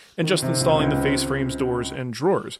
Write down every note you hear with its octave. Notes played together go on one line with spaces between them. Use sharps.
D#3
C3
C#2
C#2
C4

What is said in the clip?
and just installing the face frames, doors, and drawers.